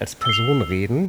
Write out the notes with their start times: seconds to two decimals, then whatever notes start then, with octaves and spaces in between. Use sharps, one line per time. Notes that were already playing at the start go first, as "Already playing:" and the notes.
0.22 E6
0.25 G7
0.29 C7
0.33 F7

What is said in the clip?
als Person reden.